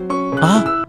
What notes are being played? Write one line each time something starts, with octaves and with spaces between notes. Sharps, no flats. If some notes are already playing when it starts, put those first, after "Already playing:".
Already playing: F#3
C#4 C#6
C#3 F#6
E6
E4
E6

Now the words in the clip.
啊，